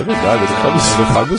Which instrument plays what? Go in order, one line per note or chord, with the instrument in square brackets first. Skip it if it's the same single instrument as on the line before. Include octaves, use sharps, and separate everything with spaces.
[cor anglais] G3 [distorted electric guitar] A3
[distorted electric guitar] B3
A3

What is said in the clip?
é verdade, era o Fábio Era o Santos. Fábio